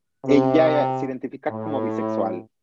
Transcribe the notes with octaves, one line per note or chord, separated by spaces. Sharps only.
C3
A2